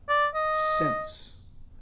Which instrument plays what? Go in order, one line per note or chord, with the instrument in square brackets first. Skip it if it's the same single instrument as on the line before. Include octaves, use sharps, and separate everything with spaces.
[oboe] D5
D#5